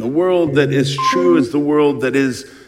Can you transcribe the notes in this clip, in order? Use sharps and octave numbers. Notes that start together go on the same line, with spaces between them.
C#3
C6
C4